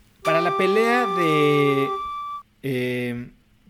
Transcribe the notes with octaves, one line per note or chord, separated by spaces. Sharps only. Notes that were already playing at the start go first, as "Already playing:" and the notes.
G4 D6